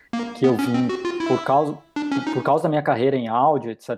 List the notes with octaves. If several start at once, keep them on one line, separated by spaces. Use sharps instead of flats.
A#3
B3
C#4
C4
F#4
F4
E4
D4
C#4
D#4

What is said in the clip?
que eu vim por causa, por, por causa da minha carreira em áudio, etc.